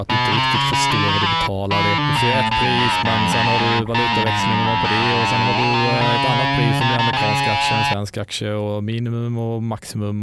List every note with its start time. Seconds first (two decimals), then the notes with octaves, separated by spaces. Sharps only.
0.10 B2
0.32 C#3
0.37 C3
0.54 C#3
0.73 C#3
0.90 D3
1.08 D#3
1.21 F3
1.26 E3
1.71 E3
1.98 D3
2.16 A#2
2.33 A2
2.51 A2
2.65 F#2
2.78 G2
2.92 F#2
3.05 F#2
3.18 F2
3.32 F#2
3.45 G2
3.59 G#2
3.94 A#2
4.13 G#2
4.26 G#2
4.39 G2
4.53 F#2
4.66 F2
4.84 F#2
5.02 G2
5.62 C#3
5.74 C3
6.01 C#3
6.81 C3
6.99 C3
7.13 C3
7.17 C#3